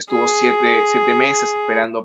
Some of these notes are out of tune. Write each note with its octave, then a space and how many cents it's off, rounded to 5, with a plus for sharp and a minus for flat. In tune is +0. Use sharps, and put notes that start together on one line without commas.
G#4 +10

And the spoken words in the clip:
estuvo siete, siete meses esperando